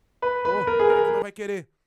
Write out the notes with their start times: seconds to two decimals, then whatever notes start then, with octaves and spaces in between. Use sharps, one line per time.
0.22 B4
0.45 B4
0.67 A#4
0.79 G#4
0.90 A#4